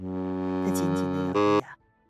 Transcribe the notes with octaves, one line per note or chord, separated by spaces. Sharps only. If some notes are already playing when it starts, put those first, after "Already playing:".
Already playing: F#2
G#2